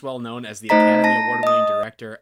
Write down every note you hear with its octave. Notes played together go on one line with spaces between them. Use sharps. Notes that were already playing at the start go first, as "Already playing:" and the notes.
A3 D#4 C5 D#5 A#5 B6
A5 A#6
D#5 D#6